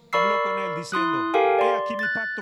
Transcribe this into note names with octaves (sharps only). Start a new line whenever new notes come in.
A#4 D5 B5 C#6 E6 C7
E4 C6 D#6 F#6
G4 A4 A#4 F5 G5 G#5
D5 C6
F#6 A6